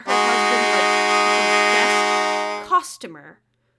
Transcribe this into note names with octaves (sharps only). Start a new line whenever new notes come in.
G#3 D#4 F#4